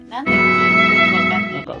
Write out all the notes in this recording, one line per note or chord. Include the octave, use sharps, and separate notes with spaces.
G#2 F#3 B3 E5 C#7